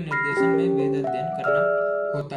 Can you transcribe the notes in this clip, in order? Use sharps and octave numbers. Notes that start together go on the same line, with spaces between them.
B5 F6 A#6 C7
C#4 G4
E5 F#5
G#4 D5 E5 E6 F6